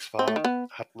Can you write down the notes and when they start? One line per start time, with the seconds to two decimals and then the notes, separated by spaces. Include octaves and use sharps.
0.19 C4
0.28 A3
0.36 D#3
0.45 B3